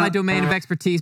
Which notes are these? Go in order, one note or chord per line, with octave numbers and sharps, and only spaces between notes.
D3